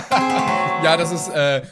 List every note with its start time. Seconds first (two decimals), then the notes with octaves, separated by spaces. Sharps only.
0.11 C4
0.20 G#4
0.30 B3
0.39 A3
0.48 F#3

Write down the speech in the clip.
Ja, das ist äh,